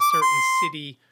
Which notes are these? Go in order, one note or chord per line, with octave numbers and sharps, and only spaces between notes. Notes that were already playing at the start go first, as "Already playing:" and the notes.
D6
D6
C6